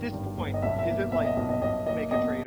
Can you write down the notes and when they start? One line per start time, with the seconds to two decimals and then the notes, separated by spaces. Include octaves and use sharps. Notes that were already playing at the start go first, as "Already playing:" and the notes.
Already playing: G1 G2 D#3 G3
0.12 G2
0.38 G1
0.54 D#5
0.62 B1 E5
0.79 E5
0.87 A#3
1.12 B2 E5
1.25 D#5
1.37 B1 D#5
1.49 D#5
1.61 B1 D#5
1.87 A#3 D#5
2.11 B2 D#5